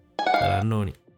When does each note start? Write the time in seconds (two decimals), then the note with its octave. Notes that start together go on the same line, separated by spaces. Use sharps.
0.19 G#5
0.26 F#5
0.34 D#3 F5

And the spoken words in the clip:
දරන්න ඕනි.